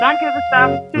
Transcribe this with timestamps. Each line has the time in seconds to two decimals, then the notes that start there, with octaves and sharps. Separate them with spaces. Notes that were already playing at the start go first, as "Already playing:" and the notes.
Already playing: F5
0.51 F#2 C#3 F#3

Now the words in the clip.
Danke, bis dann. Tschüss.